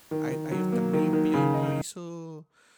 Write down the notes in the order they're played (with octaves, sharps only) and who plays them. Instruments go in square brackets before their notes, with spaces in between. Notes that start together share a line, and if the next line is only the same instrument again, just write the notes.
[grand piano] D#3
D#3
F#3
A#3
D#3
D#3
C#3
D#4